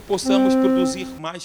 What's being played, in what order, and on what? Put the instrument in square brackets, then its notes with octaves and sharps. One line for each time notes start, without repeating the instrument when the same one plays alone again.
[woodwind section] C4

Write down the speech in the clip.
possamos produzir mais